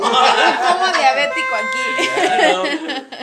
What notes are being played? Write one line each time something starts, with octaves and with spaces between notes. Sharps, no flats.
A#4
A4
F#4
E5
C5
F#5